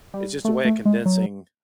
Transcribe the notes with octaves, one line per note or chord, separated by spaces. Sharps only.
G3
A3
A3
G#3
F#3